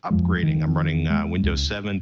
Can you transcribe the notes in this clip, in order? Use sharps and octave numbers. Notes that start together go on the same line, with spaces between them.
F2 F3 G#3
D#3
G#3
C#2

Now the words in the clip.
upgrading. I'm running uh, Windows 7